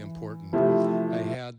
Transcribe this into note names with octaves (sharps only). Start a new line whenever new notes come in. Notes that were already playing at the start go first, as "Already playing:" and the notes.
Already playing: E3
C3 F3 A3 C4 E4